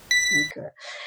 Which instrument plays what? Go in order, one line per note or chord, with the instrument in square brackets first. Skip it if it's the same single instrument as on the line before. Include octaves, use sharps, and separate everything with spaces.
[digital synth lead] B6